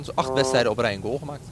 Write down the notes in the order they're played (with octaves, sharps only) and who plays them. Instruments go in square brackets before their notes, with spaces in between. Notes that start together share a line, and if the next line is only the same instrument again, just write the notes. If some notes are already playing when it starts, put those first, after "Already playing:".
[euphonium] C3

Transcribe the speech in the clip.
Dus acht wedstrijden op rij een goal gemaakt.